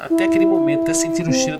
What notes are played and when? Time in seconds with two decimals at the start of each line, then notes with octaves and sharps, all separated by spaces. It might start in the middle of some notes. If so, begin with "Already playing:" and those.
0.10 E4
1.28 C4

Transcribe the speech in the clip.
até aquele momento, até sentir o cheiro